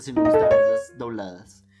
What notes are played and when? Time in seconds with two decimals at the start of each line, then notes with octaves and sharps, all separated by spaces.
0.16 D#4
0.25 D#5
0.34 A4
0.42 D#5
0.51 C#5